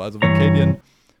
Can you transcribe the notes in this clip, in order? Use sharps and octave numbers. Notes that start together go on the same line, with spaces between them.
G2 E3 C#5 A#5